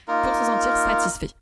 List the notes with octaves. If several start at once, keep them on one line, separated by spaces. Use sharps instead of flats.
A#3 D#4 F4 A#4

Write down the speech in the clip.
pour se sentir satisfait.